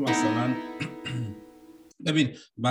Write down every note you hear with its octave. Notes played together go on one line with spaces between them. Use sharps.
B3 D#4 E4 A4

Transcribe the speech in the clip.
مثلا ببین